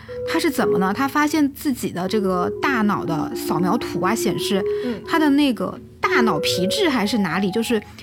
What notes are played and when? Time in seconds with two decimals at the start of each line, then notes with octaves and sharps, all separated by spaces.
0.08 B4
0.57 G#4
2.07 F#4
2.31 G#4
2.56 F#4
2.81 F4
3.06 D4
3.31 F4
3.55 D4
3.80 F4
4.05 F4
4.30 F#4
4.54 G#4
5.04 F#4
6.03 F#4
6.29 B4
6.53 C#5
7.02 G#5
7.28 F#5
7.52 G#5